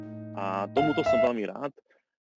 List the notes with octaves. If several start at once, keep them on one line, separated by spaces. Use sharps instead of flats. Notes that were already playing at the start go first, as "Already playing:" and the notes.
Already playing: A2 D#4
F5
E5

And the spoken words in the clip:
A tomuto som veľmi rád.